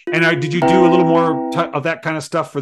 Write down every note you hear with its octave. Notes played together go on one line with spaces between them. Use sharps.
F4
C4 E4 B4 E5 G5 A#5